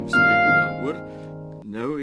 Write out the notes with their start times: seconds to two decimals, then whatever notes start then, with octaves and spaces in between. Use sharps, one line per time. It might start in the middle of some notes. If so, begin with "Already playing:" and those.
Already playing: G2 D#3 A#3 C#4 F4
0.13 G2 D#3 A#3 C#4 F4 F5
0.46 D#3 G#3 C4 D#4 G#4